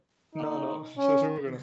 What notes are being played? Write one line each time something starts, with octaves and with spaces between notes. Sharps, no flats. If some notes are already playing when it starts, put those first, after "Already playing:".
D#4
C#4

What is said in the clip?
No, no, això segur que no.